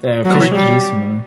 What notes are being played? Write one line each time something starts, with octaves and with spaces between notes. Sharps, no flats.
F#3
G3